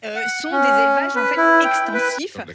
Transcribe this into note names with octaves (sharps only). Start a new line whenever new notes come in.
F#5
C#4
B4
E4
G5
B4